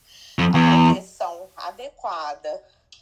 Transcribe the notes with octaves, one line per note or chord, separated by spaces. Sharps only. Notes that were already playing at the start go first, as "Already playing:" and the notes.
F2
E2